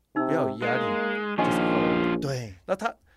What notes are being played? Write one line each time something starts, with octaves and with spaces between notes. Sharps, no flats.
C3 D#4 E6
G#3 A#3
A#1 D#3 F3 C#4 F4 D#5 G#5 C#6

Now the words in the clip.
不要有压力，就是快乐了。对，那他